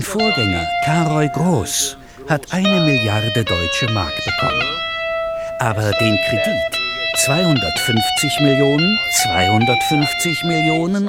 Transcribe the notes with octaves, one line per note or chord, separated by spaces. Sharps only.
F5
D#5
C#5
D#5
F5
E5
D#5
E5
E5
E5
E5
F5
F#5
F#5
F5
E5
F5
F#5
G5
F5